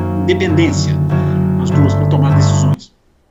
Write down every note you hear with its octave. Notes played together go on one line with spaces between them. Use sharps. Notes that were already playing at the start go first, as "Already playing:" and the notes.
Already playing: F#2 D#3 F#3 A#3 C4
F#1 F#2 D3 F#3
F#1 F#2 F#3
G1 G2 D3 A3
G1 G2 D3 A3